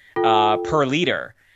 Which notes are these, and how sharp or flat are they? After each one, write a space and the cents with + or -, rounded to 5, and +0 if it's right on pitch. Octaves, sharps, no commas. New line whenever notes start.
F4 +0 A4 +0 G5 +0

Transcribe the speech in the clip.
uh, per liter.